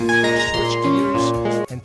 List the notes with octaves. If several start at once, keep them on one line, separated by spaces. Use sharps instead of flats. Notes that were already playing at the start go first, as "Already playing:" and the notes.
Already playing: A#2
G#5
G#3 A#5
A#5
A#2 C6
C#4
A#2
G#3